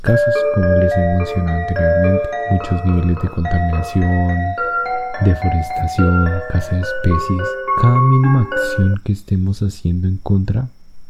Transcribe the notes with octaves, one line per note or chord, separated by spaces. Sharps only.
D5
A4
D5
F5
A4
F5
D5
A4
F5
A#4
A#4
A#4
F5
A#4
F5
F5
B4
F#5
D#5
F#5
F#5
B4
D#5
D#5
C5
G4
C5
G4
G4
D4
C5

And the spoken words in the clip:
casos, como les he mencionado anteriormente, muchos niveles de contaminación, deforestación, caza de especies, cada mínima acción que estemos haciendo en contra